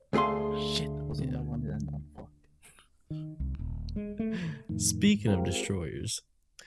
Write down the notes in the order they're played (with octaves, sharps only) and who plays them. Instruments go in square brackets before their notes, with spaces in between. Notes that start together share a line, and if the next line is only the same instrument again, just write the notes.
[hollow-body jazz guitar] D2 A3 G#4 F5 C6
[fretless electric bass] D#3
C2
D#1
G#3
A3
[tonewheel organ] F2 A2 D#3
G#2
G#3 C4 F4 G4 A#4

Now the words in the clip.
Shit, that wasn't Yeah. what I wanted to end on. Fuck. speaking of destroyers,